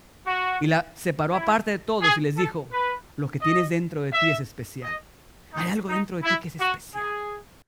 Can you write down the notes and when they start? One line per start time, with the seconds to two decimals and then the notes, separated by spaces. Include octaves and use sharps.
0.25 F#4
1.31 E4
2.02 G#4
2.36 A4
2.72 B4
3.41 D#5
4.12 E5
4.83 D#5
5.53 D#4
5.88 D#4
6.23 E4
6.59 F#4
6.94 G#4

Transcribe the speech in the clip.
y la separó aparte de todos y les dijo, lo que tienes dentro de ti es especial. Hay algo dentro de ti que es especial.